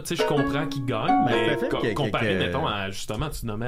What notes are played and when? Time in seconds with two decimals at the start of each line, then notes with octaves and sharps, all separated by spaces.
0.19 A4 B4 D#5 A#5
0.37 C#4 C#5
1.08 C#4 F#5
1.30 E4 F4 A#4